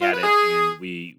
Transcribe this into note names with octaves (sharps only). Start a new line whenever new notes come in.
F4
B4
G#4